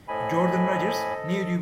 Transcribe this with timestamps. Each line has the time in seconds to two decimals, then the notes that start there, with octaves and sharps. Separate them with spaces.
0.08 A2 A4 C5 D#5 G#5 B5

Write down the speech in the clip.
Jordan Rodgers ne ödüğü